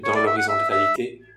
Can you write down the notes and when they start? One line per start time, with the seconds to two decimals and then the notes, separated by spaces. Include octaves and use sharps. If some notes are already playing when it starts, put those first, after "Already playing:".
0.04 C#5
0.16 D5
0.27 E5
0.37 F#5
0.49 E5
0.71 E5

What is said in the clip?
dans l'horizontalité,